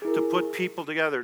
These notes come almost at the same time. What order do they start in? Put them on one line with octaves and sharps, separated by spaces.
G#4 E4 A#4